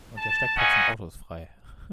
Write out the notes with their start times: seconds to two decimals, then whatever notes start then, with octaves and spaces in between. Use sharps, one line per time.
0.18 A5
0.56 A#3 C#4 E4 D#5 F#5 G#5